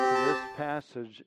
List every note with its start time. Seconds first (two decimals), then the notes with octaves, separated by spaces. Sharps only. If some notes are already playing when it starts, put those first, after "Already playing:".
Already playing: C4 G4
0.15 A5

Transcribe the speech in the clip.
to this passage